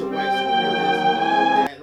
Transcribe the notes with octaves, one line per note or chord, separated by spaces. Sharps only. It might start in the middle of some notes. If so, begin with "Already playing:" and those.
Already playing: G3 C4
G5
D#3 F#3 A#3 G5
E3 G#3 C4 G#5